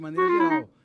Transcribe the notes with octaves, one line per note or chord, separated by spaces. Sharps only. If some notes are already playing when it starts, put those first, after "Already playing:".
F#4
F4
E4
D#4